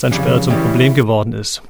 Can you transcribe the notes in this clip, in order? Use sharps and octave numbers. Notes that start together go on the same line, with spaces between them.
F2 C#3 E3 G3
C#3 E3 G3 C#4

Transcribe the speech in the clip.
dann später zum Problem geworden ist.